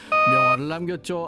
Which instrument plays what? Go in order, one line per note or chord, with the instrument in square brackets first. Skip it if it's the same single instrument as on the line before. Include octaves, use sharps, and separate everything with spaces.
[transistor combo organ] D#5